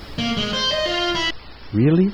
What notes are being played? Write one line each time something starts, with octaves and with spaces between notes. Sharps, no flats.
A#3
G#3
C5
D#5
F4
E4